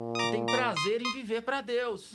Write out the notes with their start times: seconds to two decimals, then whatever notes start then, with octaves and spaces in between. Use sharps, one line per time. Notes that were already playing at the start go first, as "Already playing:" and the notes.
Already playing: A#2
0.15 D#6
0.19 A#5 D6
0.48 A#5 D6
0.76 C6 D#6
1.05 C6 D#6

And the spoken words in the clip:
que tem prazer em viver para Deus.